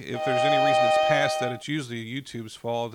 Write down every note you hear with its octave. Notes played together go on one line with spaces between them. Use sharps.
D#5 G5